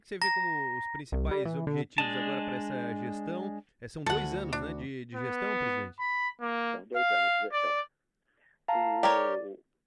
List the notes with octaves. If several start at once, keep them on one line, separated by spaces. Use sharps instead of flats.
A#5 A#6
C2
G3
E3
D3
G#3 D4 D#5 A5
D2 F#4 A4 F#5
D4
B3
B5
A#3
F5
D5
F5 A5 A#5
G4 A#4 C#5 D5